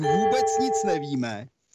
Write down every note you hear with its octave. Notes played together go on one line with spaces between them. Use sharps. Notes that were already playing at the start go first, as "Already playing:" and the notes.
G#4 A4 G5